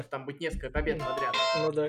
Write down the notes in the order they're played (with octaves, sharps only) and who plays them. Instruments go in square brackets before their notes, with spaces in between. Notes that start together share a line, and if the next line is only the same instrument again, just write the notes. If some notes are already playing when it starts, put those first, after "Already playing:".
[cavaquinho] F4 E5 A5
C#6
[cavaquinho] A#4 E5 [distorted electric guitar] C5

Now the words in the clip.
что там будет несколько побед М. подряд. ну да.